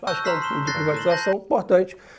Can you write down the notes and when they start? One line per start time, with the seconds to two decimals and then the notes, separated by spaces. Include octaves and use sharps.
0.07 A5 C#6 E6 F#6 G6 A#6
0.25 A#5 C6 F6 B6 C7
0.42 C6 E7 G7
0.67 F#6 A6 A#6 C7 G7
0.97 E7 F#7 G7
1.10 A5 G6 A#6 F#7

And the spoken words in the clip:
Acho que é um de privatização importante,